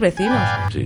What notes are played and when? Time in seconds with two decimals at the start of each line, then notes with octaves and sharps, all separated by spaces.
0.17 G#5
0.22 G5
0.26 B4
0.31 D5
0.35 F5